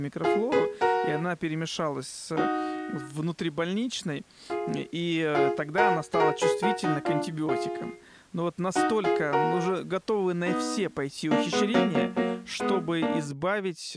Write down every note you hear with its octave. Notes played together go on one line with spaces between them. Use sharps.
F4 G#4
G#4 B4
F#4 A#4
D#4 F#4
F4 G#4
F4 G#4
F#4 A#4
G#4
F#4 A#4
G#4 B4
F#4 A#4
D#4 F#4
D4 F4
F4 G#4
D#4 F#4
F4 G#4
F#4 A#4
B3 D#4
A#3 D4
G#3 B3
F#3 A#3
F#3 A#3
F#3 A#3
G#3 B3
A#3 D4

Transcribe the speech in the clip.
микрофлору, и она перемешалась с внутрибольничной, и э, тогда она стала чувствительна к антибиотикам. Но вот настолько мы уже готовы на все пойти ухищрения, чтобы избавить